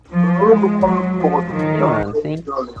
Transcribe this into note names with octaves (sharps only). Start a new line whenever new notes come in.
F3
G#3
F#3
F3
D#3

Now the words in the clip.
O mundo como um todo. Sim, é mano, sim.